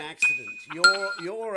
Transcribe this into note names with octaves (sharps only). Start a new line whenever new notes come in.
D#7
F6